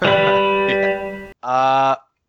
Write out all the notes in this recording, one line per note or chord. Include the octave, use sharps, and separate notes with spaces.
G3 B4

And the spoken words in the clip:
yeah. Uh,